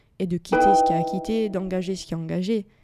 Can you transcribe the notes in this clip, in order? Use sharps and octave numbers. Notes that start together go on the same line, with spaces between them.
D#4 E4 B4 G5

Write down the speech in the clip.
et de quitter ce qui a à quitter, d'engager ce qui a engagé.